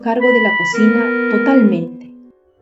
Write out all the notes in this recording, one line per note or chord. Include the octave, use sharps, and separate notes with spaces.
B5
B3 A#4